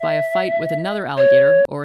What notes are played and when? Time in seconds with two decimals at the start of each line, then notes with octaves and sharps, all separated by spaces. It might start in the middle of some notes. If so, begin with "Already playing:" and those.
Already playing: E5
1.17 C#5